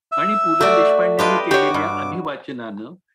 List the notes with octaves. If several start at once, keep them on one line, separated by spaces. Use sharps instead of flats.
E5 E6
A3 F#4 D5
D4 F4 G4 B4 D#5
F#4 G4 C#5 D6
G2